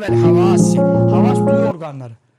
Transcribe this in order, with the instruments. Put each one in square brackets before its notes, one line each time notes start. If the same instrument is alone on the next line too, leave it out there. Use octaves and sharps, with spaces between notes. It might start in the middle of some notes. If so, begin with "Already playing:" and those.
[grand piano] A#2
F3
G#3
F3
C#4
A#2
G#3
G#3
C#4